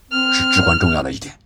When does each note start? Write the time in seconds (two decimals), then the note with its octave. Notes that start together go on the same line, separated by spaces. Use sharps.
0.11 C4 F6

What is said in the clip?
是至关重要的一点。